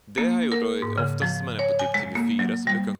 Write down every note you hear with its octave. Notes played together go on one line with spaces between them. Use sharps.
A#3
A#4
G#2
C#3
F3
C#5
G#5
G#3
A#3
F#3
G3